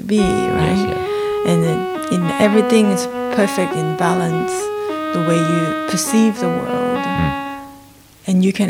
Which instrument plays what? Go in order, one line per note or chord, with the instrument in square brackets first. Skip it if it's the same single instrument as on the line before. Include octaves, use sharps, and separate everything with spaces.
[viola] F#4
F#4
G#4
F#4
D#4
C#4
B3
B3
B3
C#4
F#4
F#4
F#4
G#4
D#4
C#4
B3
B3
C#4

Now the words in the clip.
be, right? Yes. Yeah. and it, in everything is perfect in balance the way you perceive the world Mm. and you can